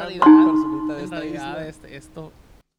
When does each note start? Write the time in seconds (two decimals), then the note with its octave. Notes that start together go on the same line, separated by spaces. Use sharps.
0.22 D#4 C6